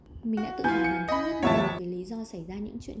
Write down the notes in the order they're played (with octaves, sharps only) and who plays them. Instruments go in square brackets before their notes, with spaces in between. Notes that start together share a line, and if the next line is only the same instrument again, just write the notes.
[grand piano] F#4
[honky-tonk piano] E3 G#5 G6 [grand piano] B3 F4
[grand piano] C#7
D#5 B5
[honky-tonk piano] G#1 D#2 F3 [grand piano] C#5 E5 A5